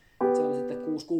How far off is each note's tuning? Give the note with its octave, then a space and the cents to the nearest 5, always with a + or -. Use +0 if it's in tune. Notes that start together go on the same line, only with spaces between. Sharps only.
B3 +0 G4 +0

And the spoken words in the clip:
se oli sitten